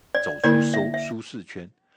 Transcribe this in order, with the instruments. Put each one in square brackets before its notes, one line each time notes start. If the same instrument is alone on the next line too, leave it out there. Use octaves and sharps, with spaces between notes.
[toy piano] D5
[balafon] D3 A#3 E4 A#4 [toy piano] D5
[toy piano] E5
E5